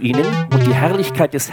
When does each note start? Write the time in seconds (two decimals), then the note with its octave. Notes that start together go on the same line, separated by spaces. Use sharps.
0.13 D3
0.23 D#3
0.33 E3
0.51 C3
0.60 B2
0.71 C3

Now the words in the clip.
ihnen und die Herrlichkeit des